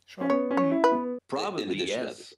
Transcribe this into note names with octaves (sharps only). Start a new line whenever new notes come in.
C#4
B3 C#5
C#4
C#5
E4
B4
B3